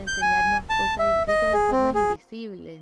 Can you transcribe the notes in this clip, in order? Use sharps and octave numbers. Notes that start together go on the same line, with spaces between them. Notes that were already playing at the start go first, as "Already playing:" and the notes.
G6
G#5
A5
E5
D#5
G#4
C4
G#4